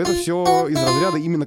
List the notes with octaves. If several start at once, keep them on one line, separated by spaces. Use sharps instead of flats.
F4
F#4
E4
F4